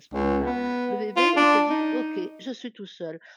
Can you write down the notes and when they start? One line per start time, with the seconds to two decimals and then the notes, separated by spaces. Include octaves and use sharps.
0.14 C#2
0.45 B3
1.17 F4
1.36 D4
1.70 D#4